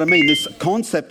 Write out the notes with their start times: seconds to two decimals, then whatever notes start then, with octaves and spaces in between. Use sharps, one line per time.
0.08 C#7
0.15 F7
0.22 C7
0.28 G7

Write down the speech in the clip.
I mean? This concept